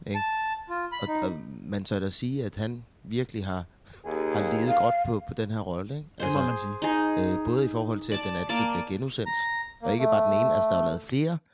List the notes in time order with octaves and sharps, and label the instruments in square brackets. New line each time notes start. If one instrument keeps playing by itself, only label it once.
[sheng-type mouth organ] A5
F4
B5
D#4
[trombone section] D#2 G#4
[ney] F5
[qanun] G#4 C5
D#4 G#4
D5 A5
A#3 D5 A5
[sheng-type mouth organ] A#5
A#3
A3